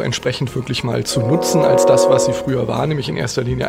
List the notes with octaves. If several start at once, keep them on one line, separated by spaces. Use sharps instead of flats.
B3 E4 F#4 A#4 C5 C#5